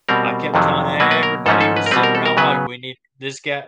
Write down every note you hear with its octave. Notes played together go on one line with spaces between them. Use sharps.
B2 G3 C4 A#4
F2 C3 D#3 F#3
B2 F#3 A#3 B4
B4
A#4
G#2 F3 A3 C#4 A4
A4
B4
A#4
B2 G3 C4 B4
A#4
A4
A#4
C#3 F#3 B3 B4